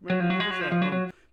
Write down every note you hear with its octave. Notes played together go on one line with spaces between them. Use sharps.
F#3
F3
F#3
G#3
F#3
F3
F3
F#3
F#3